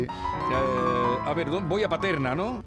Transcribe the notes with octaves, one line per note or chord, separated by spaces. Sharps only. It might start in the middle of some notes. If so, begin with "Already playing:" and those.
F#2 A#5
B5
D#3 F#3
C6
G2 C#6
C6
E3 D6
C#6
C6
A2 B5
F3
G#2
F3
A#2 C#6
F#3